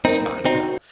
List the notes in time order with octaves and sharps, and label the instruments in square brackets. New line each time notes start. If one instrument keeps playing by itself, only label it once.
[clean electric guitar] C4 D#4 [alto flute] A#4
[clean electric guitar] C4 D#4 [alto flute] F#4